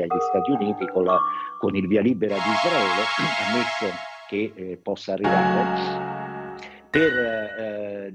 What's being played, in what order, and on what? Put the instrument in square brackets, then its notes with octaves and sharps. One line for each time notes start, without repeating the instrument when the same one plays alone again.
[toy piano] G#4 A#4 F#5 D#6
D4 D#4 G5
B4
C#6 D6
[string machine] E5 F5 G#5 A#5 C6 C#6
[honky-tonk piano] C#2 F#3 A3 F#4 F5 G#5
F#6 A#6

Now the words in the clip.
e agli Stati Uniti con, la, con il via libera di Israele, ammesso che eh, possa arrivare, per eh,